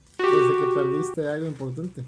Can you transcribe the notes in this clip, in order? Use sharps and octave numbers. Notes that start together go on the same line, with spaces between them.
F#4 G4